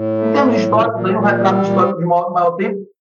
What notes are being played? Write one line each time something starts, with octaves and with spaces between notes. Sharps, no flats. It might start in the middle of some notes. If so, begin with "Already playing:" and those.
Already playing: A2
A3
A2
A#2
A#2
A#2
G3
A#2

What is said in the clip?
em termos históricos, aí, um retrato histórico de maior, maior tempo.